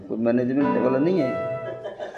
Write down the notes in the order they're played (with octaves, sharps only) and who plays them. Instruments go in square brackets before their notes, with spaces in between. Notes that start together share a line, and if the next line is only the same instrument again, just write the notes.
[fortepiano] G3 B3 [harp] A4 B4
[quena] E5